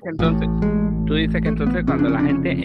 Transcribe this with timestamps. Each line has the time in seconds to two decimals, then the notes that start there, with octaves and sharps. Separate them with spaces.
0.19 A1 F3
0.24 A2
0.62 G#3
1.46 A3
1.66 B3
1.87 F1 F2 C#3 C#4
1.99 D4
2.09 C#4
2.20 D4
2.29 C#4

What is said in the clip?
que entonces, tú dices que entonces cuando la gente